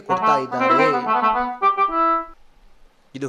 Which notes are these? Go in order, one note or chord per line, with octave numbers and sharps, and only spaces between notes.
F#3
A3
B3
C4
E4
C4
B3
A3
B3
A3
B3
G4
G4
E4